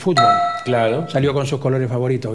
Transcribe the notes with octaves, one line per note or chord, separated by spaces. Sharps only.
F5 E6